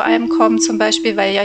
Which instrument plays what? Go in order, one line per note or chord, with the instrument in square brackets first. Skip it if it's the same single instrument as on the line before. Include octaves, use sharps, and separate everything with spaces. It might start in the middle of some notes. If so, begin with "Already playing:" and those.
[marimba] E4